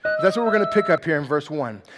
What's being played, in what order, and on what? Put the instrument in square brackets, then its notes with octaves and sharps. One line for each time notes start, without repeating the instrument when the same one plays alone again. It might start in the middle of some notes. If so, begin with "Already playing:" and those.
[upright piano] D#5 [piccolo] F#6
[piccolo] E6
D#6
[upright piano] E5 [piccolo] E6